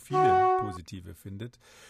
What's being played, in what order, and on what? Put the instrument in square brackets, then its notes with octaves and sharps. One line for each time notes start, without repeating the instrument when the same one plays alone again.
[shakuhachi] F#4